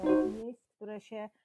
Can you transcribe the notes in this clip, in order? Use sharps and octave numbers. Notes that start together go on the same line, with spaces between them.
D#4 F#4 C5